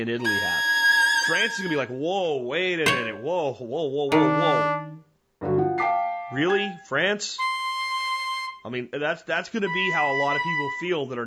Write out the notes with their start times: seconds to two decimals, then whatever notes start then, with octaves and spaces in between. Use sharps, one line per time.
0.21 A#5 G#6
2.86 C5 C#5
4.12 D#3 D4
5.41 G2 D3 F#3 F#4
5.58 F3 F#5
5.78 F5 G5 A5 D6 B6 C7
6.48 G5 G#6
7.39 C6
9.67 B5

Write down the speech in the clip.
and Italy have. France is going to be like, whoa, wait a minute, whoa, whoa, whoa, whoa, whoa. Really? France? I mean, that's, that's going to be how a lot of people feel that are